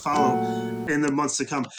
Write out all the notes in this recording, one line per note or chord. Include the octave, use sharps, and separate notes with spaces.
A#2 F#3 A3 F#5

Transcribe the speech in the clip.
follow in the months to come.